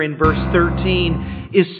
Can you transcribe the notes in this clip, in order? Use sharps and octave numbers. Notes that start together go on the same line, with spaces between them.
C2 F2